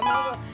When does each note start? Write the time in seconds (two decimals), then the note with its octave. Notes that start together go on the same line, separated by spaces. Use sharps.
0.02 B5
0.06 G#5
0.10 F6
0.14 D6